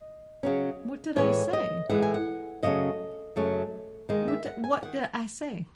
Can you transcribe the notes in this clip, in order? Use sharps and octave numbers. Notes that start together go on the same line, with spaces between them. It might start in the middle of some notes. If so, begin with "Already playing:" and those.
Already playing: D#5
C#3 F#3 C#4
A2 E3 G#3 C#5
D#5
A2 E3 G#3 F#5
G#5
F#5
F#2 C#3 F#3 A3 C#4 D#5
F#2 C#3 F#3 A3 C#4
D#2 D#3 G#3 D#5
E5
F#5
G#5
D#3 F#5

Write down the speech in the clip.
What did I say? What did, what did I say?